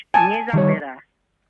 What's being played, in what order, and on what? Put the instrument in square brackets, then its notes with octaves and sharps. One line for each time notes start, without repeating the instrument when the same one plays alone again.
[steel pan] G#5 A5
[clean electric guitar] D#3 G3 C#5